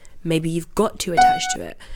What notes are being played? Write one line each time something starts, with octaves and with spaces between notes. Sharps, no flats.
F#5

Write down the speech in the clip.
Maybe you've got to attach to it.